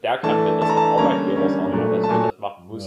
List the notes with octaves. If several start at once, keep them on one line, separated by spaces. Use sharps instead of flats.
E3 A3 D4 A5
E3 A3 D4 A5
A#5
A5
D3 G3 A#3 C#4 A#5
D3 G3 A#3 C#4
A#2 F#3 A3
A5
A#2 F#3 A3 G#5